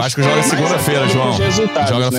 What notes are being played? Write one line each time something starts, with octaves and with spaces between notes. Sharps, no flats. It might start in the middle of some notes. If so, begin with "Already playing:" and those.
A3 C4 F4 A4 C5
A3 C4 E4 G4 C#5
B3 E4 A4 C#5
D4 F4 G#4 D5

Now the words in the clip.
Acho que joga segunda-feira, João. Joga no né?